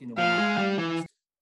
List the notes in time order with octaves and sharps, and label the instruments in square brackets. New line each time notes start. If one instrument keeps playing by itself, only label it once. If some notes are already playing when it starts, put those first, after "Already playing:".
[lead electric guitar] F3 [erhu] F5
[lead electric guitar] G#3
G3
E3